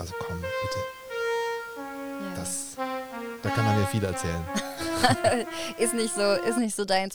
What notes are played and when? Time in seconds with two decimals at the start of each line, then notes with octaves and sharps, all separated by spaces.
0.10 A#4
0.44 C5
1.11 A#4
1.78 C#4
2.78 C4
3.11 A#3
3.45 C#4
4.12 C4
4.45 C#4
4.78 E4
5.12 F4
5.46 E4
5.79 F4
6.13 F4